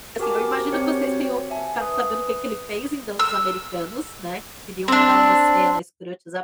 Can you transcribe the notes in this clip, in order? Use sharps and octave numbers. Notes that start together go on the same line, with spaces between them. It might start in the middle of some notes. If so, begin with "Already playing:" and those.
F#4 G4 A#4 G#5 A5 D6
C4 F#4 G4 C5 C#5 C#7
E5 G#5 A5
B4 D#6
E6
C4 D4